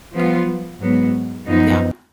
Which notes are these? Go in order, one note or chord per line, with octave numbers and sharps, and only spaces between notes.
F3 B3 F4
G#2 F#3 B3
F#2 F3 B3 D#4